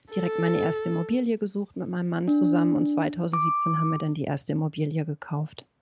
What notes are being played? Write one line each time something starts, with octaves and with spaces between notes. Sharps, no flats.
A4
D4
D6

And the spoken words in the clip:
direkt meine erste Immobilie gesucht mit meinem Mann zusammen. Und 2017 haben wir dann die erste Immobilie gekauft.